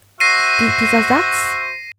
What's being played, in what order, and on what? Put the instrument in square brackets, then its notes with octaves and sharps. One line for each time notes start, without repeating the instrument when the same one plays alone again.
[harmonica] F#4 C5 E5 [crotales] A#6 C7 D#7